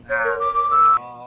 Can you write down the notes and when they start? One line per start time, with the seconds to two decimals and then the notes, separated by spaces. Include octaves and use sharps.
0.09 C#5
0.24 A#4
0.39 D6
0.54 D6
0.71 E6